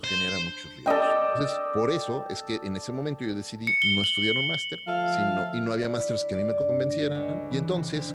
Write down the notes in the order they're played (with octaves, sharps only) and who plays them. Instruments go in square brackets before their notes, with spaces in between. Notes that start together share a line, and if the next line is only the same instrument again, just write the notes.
[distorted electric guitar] C5
[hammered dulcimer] A4 D5 D#5 G5
[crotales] C#7
G7
F#7
[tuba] F3 [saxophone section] A4 E5 F5
[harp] D5
E4
D5
G2
A#6
C#2
E3
C3
D2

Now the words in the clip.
genera muchos riesgos. Entonces, por eso es que en ese momento yo decidí no estudiar un máster, sino y no había másters que a mí me convencieran y entonces